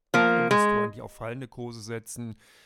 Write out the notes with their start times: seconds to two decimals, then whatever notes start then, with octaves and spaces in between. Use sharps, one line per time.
0.14 F3 A#3
0.51 G#3